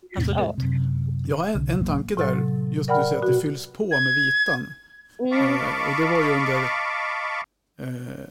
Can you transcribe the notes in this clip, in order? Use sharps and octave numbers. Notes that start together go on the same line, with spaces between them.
E2 A2 C3
G#3
F#2 C3
C2 D3
D#1 A1 F#3 A#3
A2 C3 F#3
A#4 D5 F#5 G5 B5 F6
B2 F#4
G#6
D#5 F5 A5 B5 C#6 D6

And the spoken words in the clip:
absolut. Jag har en, en tanke där, just du säger att det fylls på med vitan. Mm. Eh, och det var ju under eh,